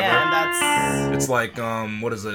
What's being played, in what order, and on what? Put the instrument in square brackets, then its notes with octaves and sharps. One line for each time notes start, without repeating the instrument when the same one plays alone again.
[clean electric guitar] F4
D4
C#2